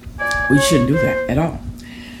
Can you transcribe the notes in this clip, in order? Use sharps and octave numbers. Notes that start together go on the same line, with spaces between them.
D5 G#5
C#5
C5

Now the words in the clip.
we shouldn't do that at all.